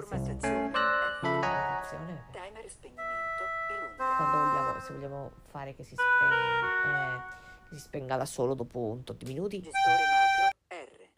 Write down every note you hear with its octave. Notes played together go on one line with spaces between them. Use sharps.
C2
A3 C#4 G#5
C5 D5 E6 F#6 A#6
C#3 F3 A4 E5 B5
C#5 D#5 F#5 G#5 A#5
E5
C4 C5
B4
A#4
F#4
F#5
G5